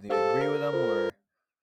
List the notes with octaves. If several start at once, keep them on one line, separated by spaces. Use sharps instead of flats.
G4 A4 C5 F5
A#4
F4 A4 C5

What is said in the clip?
Do you agree with him or?